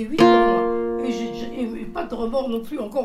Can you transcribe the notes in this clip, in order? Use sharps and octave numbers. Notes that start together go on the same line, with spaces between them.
A#3 F4